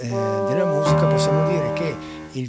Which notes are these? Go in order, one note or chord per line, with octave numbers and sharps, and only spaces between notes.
G3 G4
D#2 C6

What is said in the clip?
eh, della musica possiamo dire che il